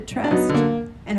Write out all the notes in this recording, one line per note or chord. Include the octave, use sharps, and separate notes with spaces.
D4
F#3 B3 D#4
D3
A#3